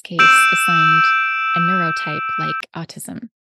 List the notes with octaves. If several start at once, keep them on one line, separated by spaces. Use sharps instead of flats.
E6 G6 D7 E7